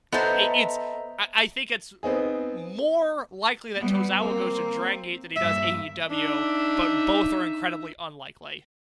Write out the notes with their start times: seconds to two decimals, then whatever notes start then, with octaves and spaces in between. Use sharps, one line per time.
0.12 B3 A4 C5 D#5 E5 A#5
2.03 B3 C4 D#4 G#4
3.78 G3 B3
4.21 A#3 C4
5.36 G2 A#2 E5
6.10 D4 D#4 E5